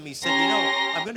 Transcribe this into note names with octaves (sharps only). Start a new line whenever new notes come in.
C#4 G4 A#5 C6 A#6